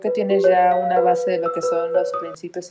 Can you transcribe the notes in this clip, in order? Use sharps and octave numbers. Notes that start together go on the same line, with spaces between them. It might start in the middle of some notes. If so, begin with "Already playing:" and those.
B4
G4
C#5
F5
B4
E6
B4
C#5
D#6